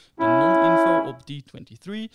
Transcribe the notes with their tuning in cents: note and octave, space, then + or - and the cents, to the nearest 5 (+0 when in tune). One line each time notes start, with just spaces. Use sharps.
C#4 +0 E4 +0